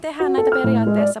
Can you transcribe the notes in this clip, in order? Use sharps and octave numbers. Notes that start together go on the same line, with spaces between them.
F#4
A4
F6
A2
G#3
D5